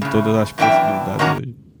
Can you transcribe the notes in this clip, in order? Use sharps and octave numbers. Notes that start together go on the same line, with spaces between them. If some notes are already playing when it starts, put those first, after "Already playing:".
A2 C#3
F#2 B2 E3 D4 E5 G5
D#3 E3 A#3 C#4 F#4 A#5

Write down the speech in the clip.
todas as possibilidades hoje.